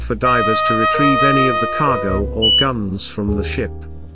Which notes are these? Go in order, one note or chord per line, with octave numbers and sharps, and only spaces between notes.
D#5
F#7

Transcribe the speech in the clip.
for divers to retrieve any of the cargo or guns from the ship.